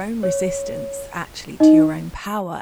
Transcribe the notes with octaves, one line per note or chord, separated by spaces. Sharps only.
C#5
D#4 D#5